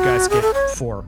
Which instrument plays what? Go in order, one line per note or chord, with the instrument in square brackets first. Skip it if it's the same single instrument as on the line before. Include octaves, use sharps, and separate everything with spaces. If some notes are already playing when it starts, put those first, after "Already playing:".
Already playing: [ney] F#4
G#4
A4
C#5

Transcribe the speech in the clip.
guys get four